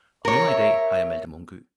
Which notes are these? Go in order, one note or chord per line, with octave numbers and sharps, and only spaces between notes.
A#4 C#5
E5